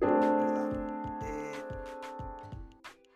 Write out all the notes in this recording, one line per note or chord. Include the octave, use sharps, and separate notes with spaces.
A3 C4 D4 G#4